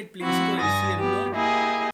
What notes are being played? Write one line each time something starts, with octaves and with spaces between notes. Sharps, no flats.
F3 C4 E4 F#4
G2 G#5 D#6 A6 A#6
B3 G4
A#3 E4 G4 G#4 D#5